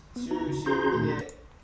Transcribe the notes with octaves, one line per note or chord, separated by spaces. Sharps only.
B3
D#4 F#4 A#5
C#3
C#4 F#4 G#4 A#5 C6 G6
A#2 D#3 A3